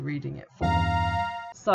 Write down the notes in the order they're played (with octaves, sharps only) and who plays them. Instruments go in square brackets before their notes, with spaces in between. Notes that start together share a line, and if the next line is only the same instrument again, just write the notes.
[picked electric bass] E2 G2 [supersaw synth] F5 A#5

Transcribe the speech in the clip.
reading it for. So